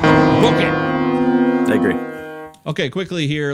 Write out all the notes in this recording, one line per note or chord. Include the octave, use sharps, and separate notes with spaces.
D#3 B3 C4 F4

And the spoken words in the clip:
Book it. I agree. Okay, quickly here.